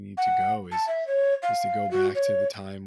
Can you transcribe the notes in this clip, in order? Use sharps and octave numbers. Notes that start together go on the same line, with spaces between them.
F#5
A5
E5
C#5
F5
F#4
C#5